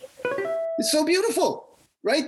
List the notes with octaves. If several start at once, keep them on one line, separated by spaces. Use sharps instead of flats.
B4
C#5
G4
E5